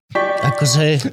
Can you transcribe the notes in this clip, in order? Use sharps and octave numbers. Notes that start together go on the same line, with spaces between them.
G4 D5 C#6 B6